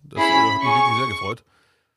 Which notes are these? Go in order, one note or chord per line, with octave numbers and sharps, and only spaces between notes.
C#4 E4 G#4 B5
C#4 G#4 C#6